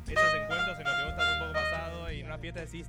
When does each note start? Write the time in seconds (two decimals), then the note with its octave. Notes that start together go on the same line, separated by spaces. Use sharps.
0.16 D#5
0.51 F5
0.85 F5
1.19 F5
1.54 D#5